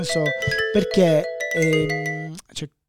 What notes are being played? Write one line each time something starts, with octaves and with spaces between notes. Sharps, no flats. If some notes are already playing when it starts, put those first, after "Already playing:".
Already playing: B4
E5 B6
C5 B6
A4 B6
G#6
A4 A6
B4
E5
B4
E5
D5 B6
B6
B4
C7
G#4 C7
F5 B6
F5 B6